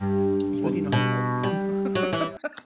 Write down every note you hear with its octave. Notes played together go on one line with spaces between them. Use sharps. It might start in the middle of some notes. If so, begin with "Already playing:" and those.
Already playing: G2
B2
G3
F#3
E3